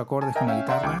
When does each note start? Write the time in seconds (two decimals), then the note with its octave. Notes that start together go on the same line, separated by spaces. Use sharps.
0.21 G#5 A5
0.35 A#4 D#5 E5 G5 G#5 A#5
0.47 C#4 E5 F5 G5
0.68 D5 E5 F#5 A#5 C6
0.83 C#2 G5 D6